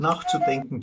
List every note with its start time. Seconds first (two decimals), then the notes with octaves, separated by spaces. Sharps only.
0.24 F#5
0.40 F5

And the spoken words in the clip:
nachzudenken,